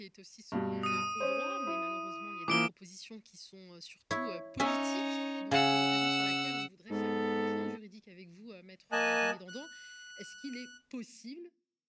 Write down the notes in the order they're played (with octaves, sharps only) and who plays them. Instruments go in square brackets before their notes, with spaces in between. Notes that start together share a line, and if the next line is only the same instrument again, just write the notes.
[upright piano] G2 B2
[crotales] D#6 D#7
[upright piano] C#4 C5
E4
[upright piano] E3 F3 A#3 [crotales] D6 D7 G7
[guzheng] E4 C#5
[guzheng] C#4 E5 G#5 [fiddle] D#4 C#5
[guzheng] C#3 [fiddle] F#5 E6
[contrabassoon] G#2 [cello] B3 A4
[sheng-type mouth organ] A#3 D#5 G#5 A5 F#6
F#6